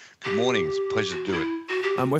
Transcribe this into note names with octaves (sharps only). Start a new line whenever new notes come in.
G4
F#4
D#4
E4
F#4
G4
F#4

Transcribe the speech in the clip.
Good morning. It's a pleasure to do it. Um, we're